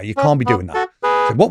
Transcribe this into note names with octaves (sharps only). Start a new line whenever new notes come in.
C#4
B3
F#4 A4
G#4 B4